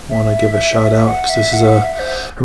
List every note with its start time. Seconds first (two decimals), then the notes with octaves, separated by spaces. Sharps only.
0.10 E5
1.06 F#5
1.29 E5
1.53 F#5
1.64 E5
1.68 F#5
1.84 E5
1.99 C5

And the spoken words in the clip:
want to give a shout out because this is a, a